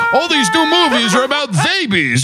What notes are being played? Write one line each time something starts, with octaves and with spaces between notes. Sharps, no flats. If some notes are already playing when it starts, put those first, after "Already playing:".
Already playing: A#4
A4
F#4